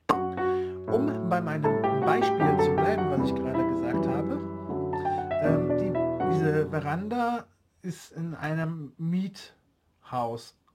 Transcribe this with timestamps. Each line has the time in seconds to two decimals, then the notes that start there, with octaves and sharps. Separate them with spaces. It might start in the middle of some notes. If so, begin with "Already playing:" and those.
0.12 F#2 F#3 F#4 F#5
0.37 F#4 F#5
0.88 A2 F#3
1.64 A2 G3 A4 A5
1.84 G4 G5
2.02 F#4 F#5
2.21 G4 G5
2.40 F#2 D3 G3 G4 G5
2.59 A4 A5
2.78 G4 G5
2.98 F#4 F#5
3.17 E2 C3 E3 G3
3.54 E4 E5
3.93 F#2 E3 G3
4.69 F#2 D3 F#3
4.93 A5
5.05 G5
5.18 F#5
5.31 E5
5.44 E2 B2 F#3 D4 D5
5.69 D4 D5
5.95 E4 E5
6.20 F#2 D3 G3 F#4 F#5